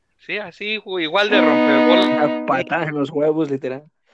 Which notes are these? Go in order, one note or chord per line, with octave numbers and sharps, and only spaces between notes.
B3 D#4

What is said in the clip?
Sí, así, igual de rompebolas. Una patada en los huevos, literal.